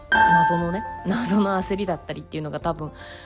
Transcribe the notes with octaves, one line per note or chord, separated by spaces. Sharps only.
A5 G6